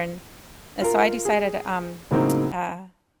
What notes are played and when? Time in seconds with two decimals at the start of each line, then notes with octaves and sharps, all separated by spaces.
0.81 F4 A#4
1.25 G#4
2.11 A2 C#3 F#3 A#3 C4 D#4